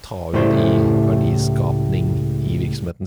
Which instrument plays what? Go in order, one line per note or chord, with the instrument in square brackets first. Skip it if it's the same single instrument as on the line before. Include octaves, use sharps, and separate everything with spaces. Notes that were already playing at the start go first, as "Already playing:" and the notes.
[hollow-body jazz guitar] C#2 A2 G3 A3 E4 C5